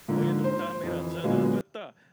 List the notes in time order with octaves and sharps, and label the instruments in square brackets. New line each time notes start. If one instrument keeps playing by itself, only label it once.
[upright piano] G#2 D3 F3 A#3
C5
F2 E3
A#2 D3 F#3 G#3 A#3 B3